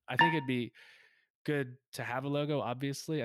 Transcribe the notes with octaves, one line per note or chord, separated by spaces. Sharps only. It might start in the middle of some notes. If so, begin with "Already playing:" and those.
A#5 A6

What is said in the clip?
I think it'd be good to have a logo, obviously.